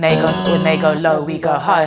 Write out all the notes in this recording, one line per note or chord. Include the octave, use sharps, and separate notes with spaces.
D#2 D#3
F#2 F#3
F#2 F#3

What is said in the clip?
they go when they go low, we, go, high.